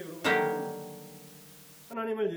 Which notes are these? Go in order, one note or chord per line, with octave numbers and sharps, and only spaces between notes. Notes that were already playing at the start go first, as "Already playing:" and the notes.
D3 D#3 F#3 G3 A#3 G4